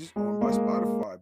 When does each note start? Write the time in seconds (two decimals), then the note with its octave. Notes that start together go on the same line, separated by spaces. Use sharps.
0.16 G#3
0.41 A#3
0.51 G#3